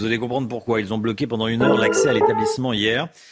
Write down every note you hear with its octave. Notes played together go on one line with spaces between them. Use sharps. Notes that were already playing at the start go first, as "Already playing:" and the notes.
G#3 E4 A4 B4 F6
G4
G#4 A4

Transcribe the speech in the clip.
Vous allez comprendre pourquoi. Ils ont bloqué pendant une heure l'accès à l'établissement hier.